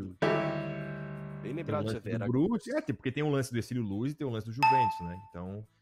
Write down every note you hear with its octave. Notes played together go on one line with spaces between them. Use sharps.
G#1 D2 G3 E4 G4 C#5
A5